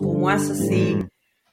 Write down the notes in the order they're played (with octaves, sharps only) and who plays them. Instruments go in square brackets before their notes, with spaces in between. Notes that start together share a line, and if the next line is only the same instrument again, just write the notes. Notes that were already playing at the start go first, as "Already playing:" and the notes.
Already playing: [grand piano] G2 D3 G3
A2 E3 G3